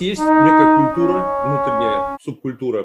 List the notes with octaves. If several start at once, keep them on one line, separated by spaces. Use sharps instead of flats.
D#4
C#4